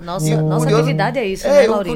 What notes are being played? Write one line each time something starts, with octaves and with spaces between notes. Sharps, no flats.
D#3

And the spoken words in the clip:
Nossa- E o nossa atividade é isso, é, né, o Laurindo?